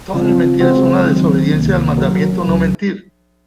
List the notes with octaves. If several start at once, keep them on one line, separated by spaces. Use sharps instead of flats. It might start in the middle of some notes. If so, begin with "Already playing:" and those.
C#3 F3 C4 F4
C#3 G#3 C4 F#4 C5
D#3 F#3 C4
C#2 C3 D#3 A#3
F#3 C#4 F#4 A#4
C#2 C#3 F#3